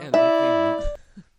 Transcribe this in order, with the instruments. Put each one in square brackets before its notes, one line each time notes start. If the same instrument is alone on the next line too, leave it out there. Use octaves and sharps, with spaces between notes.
[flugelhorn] E4 [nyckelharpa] D5 [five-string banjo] E5